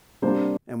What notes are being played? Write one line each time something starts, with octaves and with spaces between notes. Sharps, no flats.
C3 G3 A#3 D4 C5